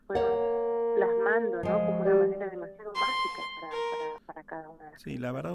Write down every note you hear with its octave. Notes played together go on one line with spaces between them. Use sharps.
A#3 C#5 F#5
F3 G#3
G3
C6
A#4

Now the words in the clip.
fueron plasmando, ¿no? Como una manera demasiado mágica para, para, para cada una de las Sí, la verdad